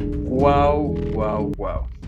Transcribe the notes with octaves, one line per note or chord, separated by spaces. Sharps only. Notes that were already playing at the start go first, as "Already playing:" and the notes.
Already playing: E2 D3 G#3 D4 G#4
E2 D3 G#3 D4 G#4
E2 D3 G#3 D4 G#4
D3 G#3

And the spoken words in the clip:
Wow, wow, wow.